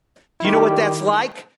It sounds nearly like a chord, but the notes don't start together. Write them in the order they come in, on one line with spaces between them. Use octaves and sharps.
E4 D#3 G4 G3